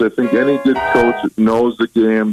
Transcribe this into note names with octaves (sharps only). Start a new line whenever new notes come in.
C#4 F4 C#5
G#3 B3 E5 F#5 G5 A#5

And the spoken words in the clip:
I think any good coach knows the game.